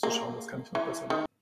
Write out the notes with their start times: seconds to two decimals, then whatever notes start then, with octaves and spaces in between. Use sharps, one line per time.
0.03 A#3
0.75 E3
1.10 D#3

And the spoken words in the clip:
zu schauen, was kann ich noch besser machen.